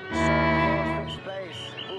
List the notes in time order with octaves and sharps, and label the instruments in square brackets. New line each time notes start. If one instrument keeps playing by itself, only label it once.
[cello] D#2 E4